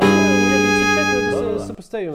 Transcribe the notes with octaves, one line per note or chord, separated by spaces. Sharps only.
G2 G#4 G#5